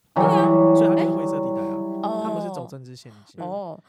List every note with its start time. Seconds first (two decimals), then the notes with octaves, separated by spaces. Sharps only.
0.16 E3 F#3 G3